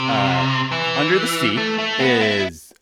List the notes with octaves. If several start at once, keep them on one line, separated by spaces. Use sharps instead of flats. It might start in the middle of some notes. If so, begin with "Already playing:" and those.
Already playing: C3
E3
A3
A3
B3
E4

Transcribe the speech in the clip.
Uh, Under the Sea is.